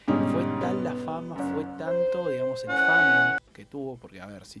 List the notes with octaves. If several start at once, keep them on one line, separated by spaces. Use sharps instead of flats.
G#2 B2 D3 G3 C#4 D#4
B3
F#1 F#2
C5
E3 A3 C#4 F#5